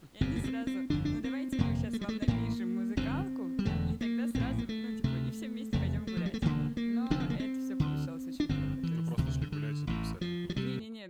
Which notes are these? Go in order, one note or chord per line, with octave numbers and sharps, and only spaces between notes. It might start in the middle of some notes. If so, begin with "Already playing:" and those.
G1 F2 C3 C4
A#3
C4
C4
G1 F2 D3 D4
D4
C4
C4
G1 F2 C3 A#3
A3
G3
A3
C4
A1 A2 A#3
G1 F2 D3 C4
G3
E1 E2 D3 A3
A#3
A#1 A2 C4
A#3
A3
D2 C3 A3
F1 E2 C3 A3
A3
F3
G3
A3
E1 D2 D3 A#3
A#3
F1 F2 D3 D4
C4
A#3
C4
D2 D3
D4
G1 F2 D3 C4
E3
D2 C3 E3
D3
D3
D3
A1 A2
F3
F3
C3 G3